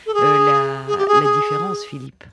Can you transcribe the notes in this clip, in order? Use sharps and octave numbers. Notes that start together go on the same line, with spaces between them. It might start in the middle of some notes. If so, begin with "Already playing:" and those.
A4
G#4
G#4
G4
G#4
G#4